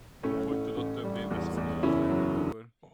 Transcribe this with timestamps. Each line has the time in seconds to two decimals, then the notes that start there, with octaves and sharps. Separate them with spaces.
0.23 A2 A3 C#4
0.50 A1
0.77 A1
1.04 G3
1.30 E2
1.57 E2
1.83 F#1 C#4 E4
2.10 F#3
2.36 D3